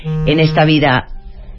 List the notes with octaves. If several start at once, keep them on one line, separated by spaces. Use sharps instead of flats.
D#3